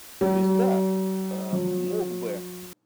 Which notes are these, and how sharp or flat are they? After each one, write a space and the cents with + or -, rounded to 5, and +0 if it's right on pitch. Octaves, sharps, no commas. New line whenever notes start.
F#3 +45
F#3 -45